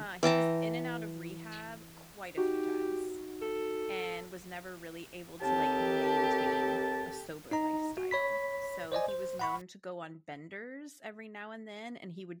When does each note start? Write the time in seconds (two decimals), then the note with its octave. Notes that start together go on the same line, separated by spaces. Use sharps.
0.23 E3 G5 A5 A#5
2.37 D#4 F#4 G4
3.42 A4
5.41 D#2 C4 G4 A4 A5
7.51 D#4 D#5 A#5
7.98 F#4
8.11 C#5 B5 B6
8.92 C5 D5 D#5 G#5
9.09 C5
9.39 F#5 B5 C#6